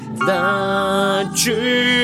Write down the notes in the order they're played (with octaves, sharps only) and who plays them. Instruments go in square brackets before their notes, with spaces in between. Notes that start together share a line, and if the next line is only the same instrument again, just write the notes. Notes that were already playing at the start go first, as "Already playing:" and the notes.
[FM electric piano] C#6 D#6 F6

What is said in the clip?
的君